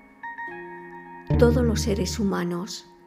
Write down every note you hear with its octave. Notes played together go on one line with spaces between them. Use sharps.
D#2 D3